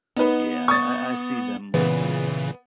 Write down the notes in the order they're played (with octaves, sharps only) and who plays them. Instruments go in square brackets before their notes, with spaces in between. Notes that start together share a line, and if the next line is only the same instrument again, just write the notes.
[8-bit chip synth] B3 [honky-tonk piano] D#4 B4
[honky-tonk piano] C#6 D#6 A6
[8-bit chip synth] A#2 C#3 E3 [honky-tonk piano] B3